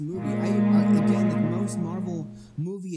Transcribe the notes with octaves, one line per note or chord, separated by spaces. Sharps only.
A#2 G#3